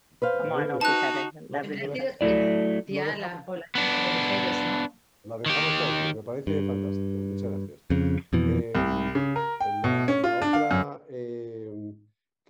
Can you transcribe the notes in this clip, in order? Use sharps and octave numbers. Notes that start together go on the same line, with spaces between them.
B4 C5 F5
D#4 F#4 A5 F#6
F#3 A3 E4 D5
B3 D4
D#3 G4
G2
F2 C#3
F2 B2 E3
C2
C#3
A#4
G5
B2
C#4
F4
D4
F5
F#2